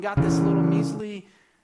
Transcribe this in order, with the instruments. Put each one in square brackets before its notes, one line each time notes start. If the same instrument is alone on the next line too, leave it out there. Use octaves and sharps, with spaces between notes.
[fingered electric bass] C#3 E3